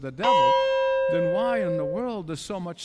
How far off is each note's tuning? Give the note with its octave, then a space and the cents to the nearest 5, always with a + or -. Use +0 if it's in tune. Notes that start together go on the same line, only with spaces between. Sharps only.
C5 +30 B5 -25